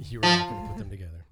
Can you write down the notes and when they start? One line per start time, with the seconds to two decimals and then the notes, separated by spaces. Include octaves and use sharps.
0.23 F3